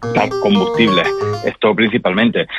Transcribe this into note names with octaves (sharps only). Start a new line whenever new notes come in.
A#2
C4
G4
A#3
D#3
C#5
G4
G#2
F4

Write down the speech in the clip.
combustibles, esto principalmente.